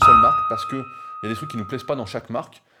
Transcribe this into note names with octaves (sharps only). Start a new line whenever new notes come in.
D#6 E6